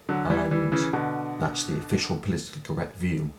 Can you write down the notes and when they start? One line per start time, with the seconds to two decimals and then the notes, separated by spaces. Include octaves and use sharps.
0.09 D3 F#3
0.30 E3 G3
0.51 E3 G3
0.72 C#3 E3
0.93 B2 D3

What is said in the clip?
and that's the official politically correct view.